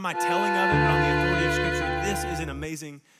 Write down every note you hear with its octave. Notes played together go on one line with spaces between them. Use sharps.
F4 B4 A5
D2 F5 G6
E4 G5